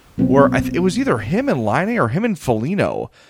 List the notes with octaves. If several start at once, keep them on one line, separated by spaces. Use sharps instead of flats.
B1 B2 E3 C4